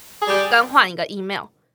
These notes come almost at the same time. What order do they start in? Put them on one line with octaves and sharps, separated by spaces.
G#4 G3 G4